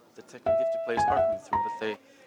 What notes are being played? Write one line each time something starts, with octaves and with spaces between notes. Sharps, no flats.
E5
G#5
F#5
E5
A#5